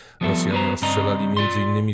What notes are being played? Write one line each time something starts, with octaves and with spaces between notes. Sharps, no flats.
F3 G3 B3 A4 E5
B3 F#4 B4 C5 A#5
G2 C#3 C4 D5 D#5 A#5
F4 D5 C6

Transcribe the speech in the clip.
Rosjanie ostrzelali m.in.